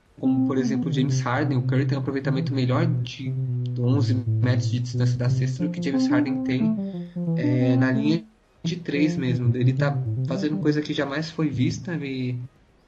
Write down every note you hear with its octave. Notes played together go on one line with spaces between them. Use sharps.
C4
B3
A3
B3
E3
D3
C3
C3
D3
E3
B2
C3
C3
B2
A2
A2
B2
C3
F3
F3
C4
D4
C4
A3
G3
F3
F3
E3
D4
C4
A3
A3
F3
E3
B2
A2
B2
C3
D3
C3
A2
C3
E3
G3
G3
D3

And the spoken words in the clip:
como por exemplo James Harden. O Curry tem um aproveitamento melhor de 11 metros de distância da cesta do que James Harden tem é, na linha de 3 mesmo. Ele tá fazendo coisa que jamais foi vista e